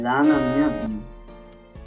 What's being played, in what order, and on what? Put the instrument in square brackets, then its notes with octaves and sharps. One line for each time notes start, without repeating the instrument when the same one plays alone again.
[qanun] C#3 G4 F#5 [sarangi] D#4